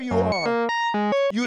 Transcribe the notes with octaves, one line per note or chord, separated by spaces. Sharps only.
F#2
C#7
A#3
A#5
G#3
C#5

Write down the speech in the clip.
you are. You